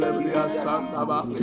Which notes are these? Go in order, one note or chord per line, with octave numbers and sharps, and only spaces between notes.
F4
D#4